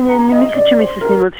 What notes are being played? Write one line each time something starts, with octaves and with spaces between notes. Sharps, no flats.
A#5
D#5
D5
C5
A#4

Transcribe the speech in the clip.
не, не мисля, че ми се снимат